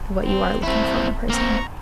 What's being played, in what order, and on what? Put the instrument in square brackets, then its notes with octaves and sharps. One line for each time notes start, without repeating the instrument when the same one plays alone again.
[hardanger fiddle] C4
[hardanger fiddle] A3 [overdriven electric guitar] C4 E4
[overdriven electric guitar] A#3 C4 [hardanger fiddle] A#5 C#6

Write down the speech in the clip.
what you are looking for in a person